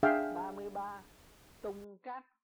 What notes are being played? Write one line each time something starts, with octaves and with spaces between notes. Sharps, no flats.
D4 G#4 E5 F5 G5